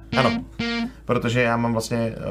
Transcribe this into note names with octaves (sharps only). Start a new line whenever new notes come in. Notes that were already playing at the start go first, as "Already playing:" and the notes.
A#3
A#3